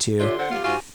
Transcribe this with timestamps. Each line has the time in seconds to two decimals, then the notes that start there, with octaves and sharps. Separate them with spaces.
0.20 D3 F4 G4 C#5 E5 C6
0.39 D3 C5 F#5
0.51 F4 G4
0.64 G#2 F4 F#4 G#5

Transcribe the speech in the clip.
to. Yeah.